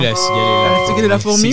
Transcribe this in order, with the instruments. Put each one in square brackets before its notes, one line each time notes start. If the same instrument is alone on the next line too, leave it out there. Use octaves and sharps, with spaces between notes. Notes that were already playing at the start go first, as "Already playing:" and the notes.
[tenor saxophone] F#3 [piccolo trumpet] C6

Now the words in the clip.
La cigale et la, La cigale et la fourmi?